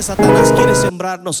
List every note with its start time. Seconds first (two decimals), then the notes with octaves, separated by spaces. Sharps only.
0.19 C3 D#3 G#3 G#4
0.29 B4
0.38 A#4
0.58 B4